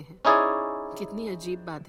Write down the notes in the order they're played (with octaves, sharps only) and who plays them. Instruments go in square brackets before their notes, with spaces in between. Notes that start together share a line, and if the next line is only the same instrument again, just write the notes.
[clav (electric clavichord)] C#4 D#4 E4 G#4 C#5 D5